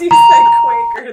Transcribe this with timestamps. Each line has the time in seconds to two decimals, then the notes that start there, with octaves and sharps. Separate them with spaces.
0.11 A#5